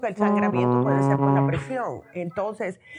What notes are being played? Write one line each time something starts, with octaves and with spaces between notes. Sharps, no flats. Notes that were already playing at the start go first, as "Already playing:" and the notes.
G#3
B2
C#3
C#3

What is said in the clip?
que el sangramiento puede ser por la presión. Entonces,